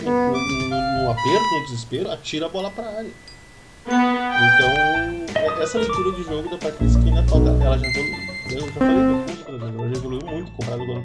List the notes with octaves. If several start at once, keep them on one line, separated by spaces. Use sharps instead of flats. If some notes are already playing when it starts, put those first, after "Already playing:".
B3
D6
F5
B5
B3
G5
D#5
D#6
B4
A#4
D6
A#1
B1
C7
C4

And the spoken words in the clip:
Né? No, no, no, aperto, no desespero, atira a bola para a área. Então, é, essa leitura de jogo da Patrícia que ainda falta. Ela já evoluiu, eu já falei vezes, ela já evoluiu muito comparado com o ano